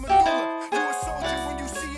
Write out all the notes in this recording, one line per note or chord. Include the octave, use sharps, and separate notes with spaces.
F#4 G4 E5
E4 C5 D#5 A5
G#4 C5 C#5 F#5
E4 F#4 D5 F#5
C#5